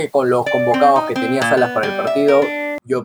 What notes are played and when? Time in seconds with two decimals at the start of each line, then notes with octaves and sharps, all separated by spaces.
0.46 D5
0.74 C4
0.96 D#4
1.16 C4
1.42 A#2
1.57 B3
1.83 G3
2.07 E5
2.28 A#4
2.42 D4